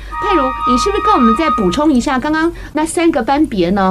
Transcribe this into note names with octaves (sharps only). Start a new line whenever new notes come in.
A#5 D6 D#6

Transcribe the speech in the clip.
佩如，你是不是跟我们再补充一下刚刚那三个班别呢？